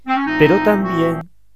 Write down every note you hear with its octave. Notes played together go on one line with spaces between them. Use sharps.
C4
C#4
C2 A#2 F3 A3 C4 D#4
F#4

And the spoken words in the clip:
pero también